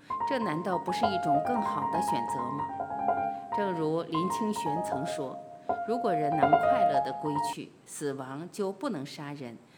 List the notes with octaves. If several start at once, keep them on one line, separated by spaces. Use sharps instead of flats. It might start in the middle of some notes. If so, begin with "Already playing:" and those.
C6
A#5
A#5
C6
A#5
G#5
F5
D#5
G5
A#5
C6
A#5
G#5
A#5
A#5
C6
C6
A#5
G5
F5
G#5
G5
F5
G5
A#5
C6
A#5
A#5
G#5
D#5
F5
D#5
F5
G5
F5
F5
D#5
G#5
A#5
A#5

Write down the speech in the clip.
这难道不是一种更好的选择吗？正如林清玄曾说：“如果人能快乐地归去，死亡就不能杀人，